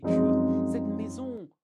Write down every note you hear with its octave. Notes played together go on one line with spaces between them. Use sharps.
F#2 F3 G#3 C4 D#4